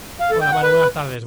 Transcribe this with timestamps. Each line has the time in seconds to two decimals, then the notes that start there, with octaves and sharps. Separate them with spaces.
0.20 F5
0.31 A4
0.41 G5
0.52 F#5
0.63 B4